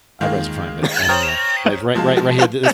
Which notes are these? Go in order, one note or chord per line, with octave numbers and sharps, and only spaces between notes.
D#3 G#3 A#3 F4
C5 C#5 G5 A#5 D#6 F6
B2 F3 G#3 F4 A5